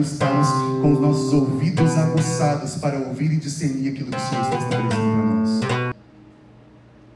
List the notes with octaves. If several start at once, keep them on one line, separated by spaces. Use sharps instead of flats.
C3 C4
B2 B3
B2 B3
C3 C4
C3 C4
B2 B3
B2 B3
A2 A3
C3
B2